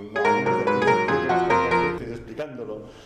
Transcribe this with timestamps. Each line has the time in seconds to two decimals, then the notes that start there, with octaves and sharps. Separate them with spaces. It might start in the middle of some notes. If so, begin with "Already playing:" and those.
0.16 G#4
0.25 G#2 A#4
0.46 F#3 A#4
0.67 G#2 B4
0.82 G#4
0.87 F#3 A#4
1.08 F2 G#4
1.29 F3 F#4
1.50 F2 A#4
1.71 F3 A#4